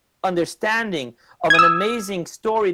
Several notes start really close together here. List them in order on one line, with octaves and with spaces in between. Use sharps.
G#6 D#6 E6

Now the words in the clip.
understanding of an amazing story